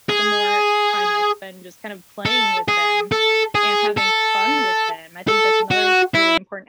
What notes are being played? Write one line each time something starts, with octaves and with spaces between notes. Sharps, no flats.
G#4
A4
G#4
A4
G#4
A4
A4
F#4
E4